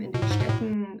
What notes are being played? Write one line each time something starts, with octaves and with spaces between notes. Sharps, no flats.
B2
A2
G#2
B2
A2